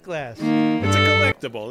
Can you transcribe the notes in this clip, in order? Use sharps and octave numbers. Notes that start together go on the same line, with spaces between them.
D#3 A#3
G2 A4